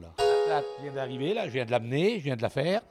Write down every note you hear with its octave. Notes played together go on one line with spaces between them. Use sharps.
G#4 A#4 B4 C#5 F5 A#5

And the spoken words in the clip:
Là. La plate vient d'arriver, là, je viens de l'amener, je viens de la faire.